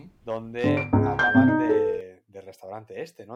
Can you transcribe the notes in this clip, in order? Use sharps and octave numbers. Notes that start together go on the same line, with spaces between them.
D3
D7
C#2
G6
C3
D#4
A4